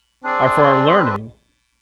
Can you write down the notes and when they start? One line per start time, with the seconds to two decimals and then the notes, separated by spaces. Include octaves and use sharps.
0.23 C4 D4 G#4 D5
0.87 G#3 D4 G4 B4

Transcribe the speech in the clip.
are for our learning